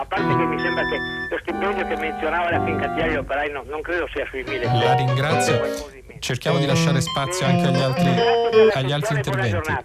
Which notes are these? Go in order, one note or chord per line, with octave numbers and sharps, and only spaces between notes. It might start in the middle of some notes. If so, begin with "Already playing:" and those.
B2 E3
A6
G#3 A#3 G4 D5 F#5 G5
G2 B2 F3 G4 F5 F#5
G#1
D#4
B2 D4
F#4 A#4
C#5
G3 B3 C5
C#4 A#4 D#5
C#3
E3
C6
F3
C5
F3
A#3
A3